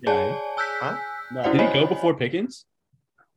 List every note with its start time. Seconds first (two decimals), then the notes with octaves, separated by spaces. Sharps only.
0.07 G#4 C#5 D5 G#5 A5
0.57 G#5 E6 F#6 G6 B6
1.44 C#4 E4 F#4 C5 D5 F#5
1.59 C5 C#5 D#5 G#5 B5